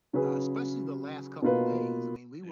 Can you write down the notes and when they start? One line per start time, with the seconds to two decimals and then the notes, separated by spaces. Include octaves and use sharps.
0.13 C#3 F#3 C#4 G#4 B4
1.42 B2 A#3 F4 B4